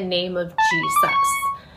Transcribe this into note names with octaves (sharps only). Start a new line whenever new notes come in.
A5
B5
C#6
D6
C#6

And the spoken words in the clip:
name of Jesus.